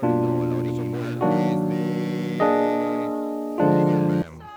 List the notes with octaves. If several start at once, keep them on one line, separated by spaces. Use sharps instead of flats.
B2 A#3 D4 F4
D#3 F#3 A#3 D4 F#4
A#3 D4 G#4 D#5
D3 F3 G#3 D4 F4